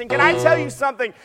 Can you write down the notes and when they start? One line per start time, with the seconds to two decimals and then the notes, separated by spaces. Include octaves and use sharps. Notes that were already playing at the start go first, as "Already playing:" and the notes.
0.10 B2
0.21 F3
0.32 B2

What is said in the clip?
And can I tell you something?